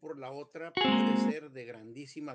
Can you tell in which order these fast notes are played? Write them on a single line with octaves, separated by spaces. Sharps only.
F#4 G#4 C4 G#3 A#3